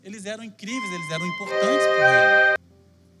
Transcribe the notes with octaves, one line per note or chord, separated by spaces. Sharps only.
C6
G4 C5 D#5
G5